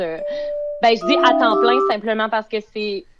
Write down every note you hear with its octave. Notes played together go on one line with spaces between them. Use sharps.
D5
F4 E5 D#6
C#4 D#4 E5 F5 G5
G4 D6 E6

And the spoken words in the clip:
euh, ben, je dis à temps plein simplement parce que c'est